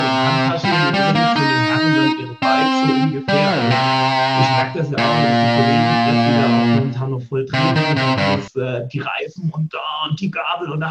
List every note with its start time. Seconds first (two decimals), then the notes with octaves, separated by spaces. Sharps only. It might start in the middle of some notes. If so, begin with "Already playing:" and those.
Already playing: C3
0.65 G3
0.72 F3
0.94 G3
1.15 A#3
1.36 D#4
2.43 C4
3.28 G3
3.59 A#2
3.71 C3
4.98 A#2
7.54 C3
7.76 D#3
7.97 C3
8.18 G2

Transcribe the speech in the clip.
und Handtaschen sind, sind den Herren dann ihre Bikes so ungefähr. Also ich merke das ja auch, wenn ich die Kollegen treffe, die da auch momentan noch voll drin sind, dann dieses, äh, die Reifen und da und die Gabel und da